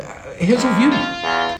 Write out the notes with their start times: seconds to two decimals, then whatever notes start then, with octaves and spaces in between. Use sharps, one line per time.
0.55 D#2
0.92 F4 F5
1.23 E2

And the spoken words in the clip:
é resolvido.